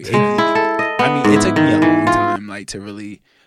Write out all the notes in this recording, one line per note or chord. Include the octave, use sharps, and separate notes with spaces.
G#3
E4
A4
D#5
B3
G#2
E4
D#3
E3
F4